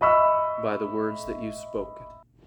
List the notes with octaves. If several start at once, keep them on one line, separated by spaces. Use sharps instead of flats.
D#5 E5 B5 C#6 E6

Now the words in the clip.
by the words that you've spoken.